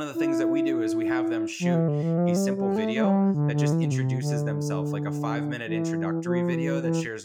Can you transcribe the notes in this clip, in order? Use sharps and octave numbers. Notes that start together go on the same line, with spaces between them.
E4
F3
E3
D3
E3
F3
G3
G3
A3
A3
G3
D3
D3
E3
D3
C3
D3
E3
F3
E3
E3